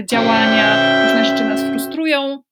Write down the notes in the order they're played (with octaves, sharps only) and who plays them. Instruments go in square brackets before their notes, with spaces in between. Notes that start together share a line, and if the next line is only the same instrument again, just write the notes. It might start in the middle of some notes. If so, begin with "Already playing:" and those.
[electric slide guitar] C#4 F#4 C5 [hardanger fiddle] E5 G5